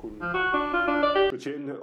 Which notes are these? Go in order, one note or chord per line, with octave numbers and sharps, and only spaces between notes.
F3
F#4
D4
F4
D4
D5
G4